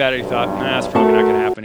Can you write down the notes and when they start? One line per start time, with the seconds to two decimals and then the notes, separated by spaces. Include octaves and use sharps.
0.17 B1 G2
0.95 A3 F#4 A#4 A5